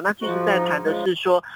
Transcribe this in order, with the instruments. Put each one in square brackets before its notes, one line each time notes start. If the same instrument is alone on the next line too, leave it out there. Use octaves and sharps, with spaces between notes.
[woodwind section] G#2 F3 F#4
D#4
C#3 F3 G#3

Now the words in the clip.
那其实在谈的是说，